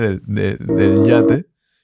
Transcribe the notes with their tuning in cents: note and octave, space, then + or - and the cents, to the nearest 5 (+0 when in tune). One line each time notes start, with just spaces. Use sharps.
C#4 +10 E4 -20 A#4 +0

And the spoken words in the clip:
del, de, del yate